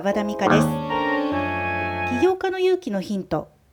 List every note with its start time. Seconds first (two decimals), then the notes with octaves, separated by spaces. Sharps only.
0.13 E4 G#4 C5
0.46 D#2 G#2 C#4 D4
0.90 A4 A#4 C5 G5 A#5
1.32 F#2 F3 A3 D#5 G#5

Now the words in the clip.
和田美香です。起業家の勇気のヒント。